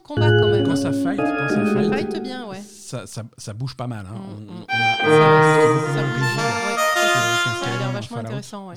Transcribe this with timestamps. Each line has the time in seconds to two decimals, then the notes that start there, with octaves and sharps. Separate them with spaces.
0.17 A2 F4 G#4 F#6
0.60 C#4
1.18 D4 D#4 A4 F5 G#5 D#6
1.50 G#3 A3 F#4 G4
4.70 G5
5.04 D#3
5.82 F4
6.22 A5
6.37 A#3
6.77 D#5
6.96 F4
7.61 C#4